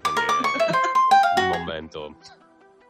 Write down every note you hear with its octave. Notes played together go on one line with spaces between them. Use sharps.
D6
A#4
D6
C#6
E5
C5
C6
G5
F5
F#4
G#4